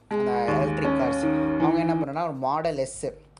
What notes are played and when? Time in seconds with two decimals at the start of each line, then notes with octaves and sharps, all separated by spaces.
0.11 G#3
0.48 D#2
0.85 C#4
1.23 D#3
1.60 E3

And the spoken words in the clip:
அந்த எலக்ட்ரிக் கார்ஸ் அவங்க என்ன பண்ணுன்னா ஒரு model S